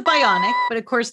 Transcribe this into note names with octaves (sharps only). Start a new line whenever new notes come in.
B5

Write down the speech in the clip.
bionic, but of course